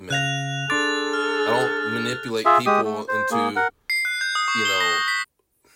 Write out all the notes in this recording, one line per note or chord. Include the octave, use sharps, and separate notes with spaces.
C#3 F5 F#6 A#6 F7
D4 G#4 A4 C6 D6 A6
F6
F4 G#4 E5
G#3 G4 D#6
A3
C5
A#3 G#4
A#4 F#5
C7
F#6
G6
D#6
C#6
G7
A#6
B6